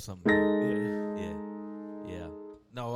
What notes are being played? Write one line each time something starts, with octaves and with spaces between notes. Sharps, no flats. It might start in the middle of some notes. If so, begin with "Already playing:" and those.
G#3 D#4 A4 A6 A#6